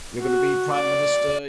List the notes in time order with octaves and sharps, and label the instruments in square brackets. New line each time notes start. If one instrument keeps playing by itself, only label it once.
[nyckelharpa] F#4
D5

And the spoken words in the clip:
You're going to be prime minister.